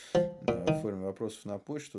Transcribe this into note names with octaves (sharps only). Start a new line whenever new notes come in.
F3
A#2
D#3